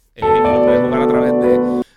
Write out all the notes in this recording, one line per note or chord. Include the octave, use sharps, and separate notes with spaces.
D2 D3 B3 F#4 A4
D5
B4
A4
D5
B4